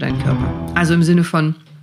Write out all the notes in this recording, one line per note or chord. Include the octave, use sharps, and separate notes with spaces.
C3
C3
B2
E2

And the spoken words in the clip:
deinen Körper. Also im Sinne von